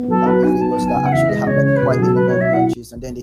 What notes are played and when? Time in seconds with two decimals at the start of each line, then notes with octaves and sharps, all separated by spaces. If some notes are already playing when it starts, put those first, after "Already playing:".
Already playing: B3
0.08 F#3 A4
0.26 F#3 B4
0.43 D#4 G#5
0.61 B3 A5
0.78 F#3
0.86 G#5
0.95 C#3
1.05 F#5
1.12 E3 E5
1.29 G#3 D#5
1.47 C#3 C#5
1.64 C#4 C#5
1.76 B2 B4
1.89 G#4
1.97 F#3 A4
2.15 F#3 B4
2.28 F#3 C#5
2.40 E5
2.50 E4 F#5